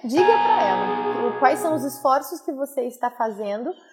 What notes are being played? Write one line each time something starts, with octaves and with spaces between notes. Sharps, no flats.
B2 G#4 G#5 A#5